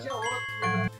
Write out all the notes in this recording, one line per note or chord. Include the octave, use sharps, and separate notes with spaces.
C#6
G#6 C7 F#7
A2 F3 F#3 F#6 G#6 D7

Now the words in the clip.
tinha outro.